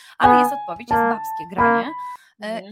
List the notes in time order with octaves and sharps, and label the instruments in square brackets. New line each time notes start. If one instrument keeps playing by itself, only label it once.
[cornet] B3 [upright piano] G#5
[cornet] A#3 [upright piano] A5
[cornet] A#3 [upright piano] B5